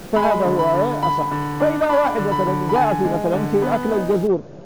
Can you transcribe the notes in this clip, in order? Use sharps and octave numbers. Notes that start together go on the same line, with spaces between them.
G#3 B5
G#5
B5
D3
B5
D3
D3 B5
D3
D4
D4 B5
D3
B5
D3
B5
D3 G#5
G#3
D3
B3
D#4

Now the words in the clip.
فهذا هو إيه أصح. فإذا واحد مثلا جاء في مثلا في أكل الجزور